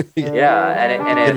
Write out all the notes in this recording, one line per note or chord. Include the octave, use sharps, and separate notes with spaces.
D3
E3
G3
D4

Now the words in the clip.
yeah. And, it, and good